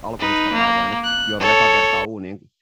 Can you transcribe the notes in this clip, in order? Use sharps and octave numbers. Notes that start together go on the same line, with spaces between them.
D#4 B4
A#3
F#6
A4 C#5